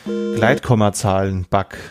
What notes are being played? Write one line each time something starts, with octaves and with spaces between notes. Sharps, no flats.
G#3 F4 A#4